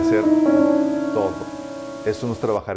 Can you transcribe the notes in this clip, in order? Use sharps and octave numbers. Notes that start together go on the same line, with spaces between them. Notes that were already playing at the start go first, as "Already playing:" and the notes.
Already playing: E4
D#4
C#4
D4